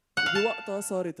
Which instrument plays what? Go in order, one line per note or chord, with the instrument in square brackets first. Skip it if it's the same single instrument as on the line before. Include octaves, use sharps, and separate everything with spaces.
[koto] F#5
F5
A5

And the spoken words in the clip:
وبوقتها صارت